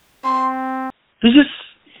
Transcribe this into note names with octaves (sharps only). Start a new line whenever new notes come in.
C4 C6